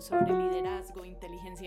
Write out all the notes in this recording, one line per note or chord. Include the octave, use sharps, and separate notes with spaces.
F4
F#3
F#4